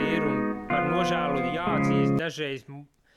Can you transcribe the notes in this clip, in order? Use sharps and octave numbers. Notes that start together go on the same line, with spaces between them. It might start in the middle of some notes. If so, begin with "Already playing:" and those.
Already playing: G#3 B3 D#4 F#4
F3 B3 F4
C#3 F3 G#3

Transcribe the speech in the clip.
ir, un par nožēlu jāatzīst dažreiz